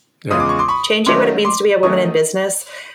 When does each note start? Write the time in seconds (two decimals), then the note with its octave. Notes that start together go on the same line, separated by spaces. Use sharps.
0.30 E2 C#3 F3 G#3 D#6
0.40 D6
0.49 C#6
0.59 C6 D6
0.68 B5 C#6
1.06 D#3 F#3 A3 C#4 C6 D6
1.45 C6 D6
1.83 D#3 F#3 A3 C#4 C#6 D#6